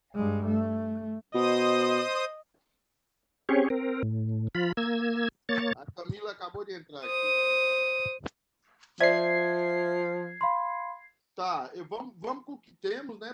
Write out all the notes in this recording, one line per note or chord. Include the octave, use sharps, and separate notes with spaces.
G2 G#3
A3
B2 C5 D#5 D#6
C4 C#4 G4 G#4 C#5
C4 A#4
A2
F3 F4 B5
A#3 E6 G#6
A#3 C#5 A6
C5 D#6
F3 C5 D5 E5 G#6 C7
F5 B5 C6